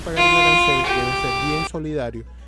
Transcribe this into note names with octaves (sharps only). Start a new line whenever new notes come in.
F4
G4